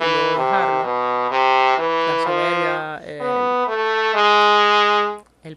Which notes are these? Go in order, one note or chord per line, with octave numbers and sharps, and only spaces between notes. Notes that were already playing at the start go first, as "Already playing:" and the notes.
Already playing: E3
C3
B2
C3
E3
F3
B3
A3
G#3